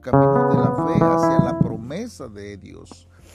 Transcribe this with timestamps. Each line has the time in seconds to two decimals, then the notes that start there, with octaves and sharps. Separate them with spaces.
0.13 C#3
0.36 B3
0.57 B3
0.78 E3
1.01 E3
1.23 E4